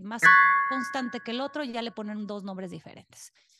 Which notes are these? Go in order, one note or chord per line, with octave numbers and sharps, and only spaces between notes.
C#6 F#6 G#6 A6 B6 C7